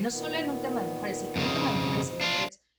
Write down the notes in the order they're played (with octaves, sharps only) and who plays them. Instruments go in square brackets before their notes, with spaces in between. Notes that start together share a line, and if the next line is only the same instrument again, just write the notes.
[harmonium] A#2 D#3 B3
[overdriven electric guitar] F2 C#3
[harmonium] F4 B4 C5
G#2 B2
[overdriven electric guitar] D4 F4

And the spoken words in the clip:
no solo en un tema de mujeres, en un tema de mujeres y hombres,